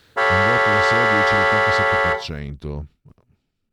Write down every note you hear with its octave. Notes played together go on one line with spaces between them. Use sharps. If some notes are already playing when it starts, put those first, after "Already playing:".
G4 A4 C#5 F5 B5